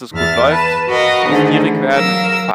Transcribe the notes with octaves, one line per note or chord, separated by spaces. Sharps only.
E2 E5 F6 A6
B4 A5
F#4 A#4 B4 D#5 F5
G#2 D3 D#3 A3
E3
F#3 A#4 F5 E6